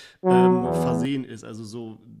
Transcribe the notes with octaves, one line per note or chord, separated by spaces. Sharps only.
F#3
E2